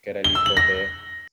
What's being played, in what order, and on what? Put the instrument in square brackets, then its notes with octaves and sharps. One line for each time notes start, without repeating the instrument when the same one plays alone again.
[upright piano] G7
E6
F#7
A#6